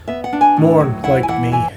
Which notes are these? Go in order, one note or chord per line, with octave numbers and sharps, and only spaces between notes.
B3 E5
F#5
D4
G#5
A2
F#3
E4 F#5
G#5
E3 F#5
E3 G#5